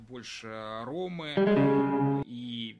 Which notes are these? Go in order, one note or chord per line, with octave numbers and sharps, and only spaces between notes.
G3
G#3
C#3